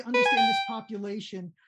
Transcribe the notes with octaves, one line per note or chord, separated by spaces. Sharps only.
B4
G#5
G5